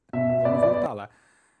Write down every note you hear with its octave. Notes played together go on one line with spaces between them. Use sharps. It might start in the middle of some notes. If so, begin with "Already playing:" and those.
B2 E5
E5
B3 D5
D5